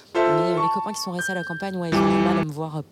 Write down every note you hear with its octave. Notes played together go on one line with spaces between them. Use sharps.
F4 A4 C5 E5
A5 C#6
G6
F2 E3 G3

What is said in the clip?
Mais euh, les copains qui sont restés à la campagne, ouais, ils ont du mal à me voir.